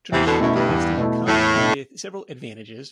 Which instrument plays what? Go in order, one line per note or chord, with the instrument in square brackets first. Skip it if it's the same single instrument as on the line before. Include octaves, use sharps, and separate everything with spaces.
[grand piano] E2 [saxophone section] C3 E3
[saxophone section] B2 D3
[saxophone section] F#2 [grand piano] B2 A3 E4
[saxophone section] G2
[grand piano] E2
B2 A3 E4
[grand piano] E2 [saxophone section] A2
[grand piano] B2 A3 E4